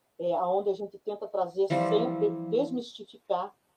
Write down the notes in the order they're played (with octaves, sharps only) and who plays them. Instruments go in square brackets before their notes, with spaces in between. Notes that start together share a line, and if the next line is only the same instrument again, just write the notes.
[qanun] E3 F3 G3 C4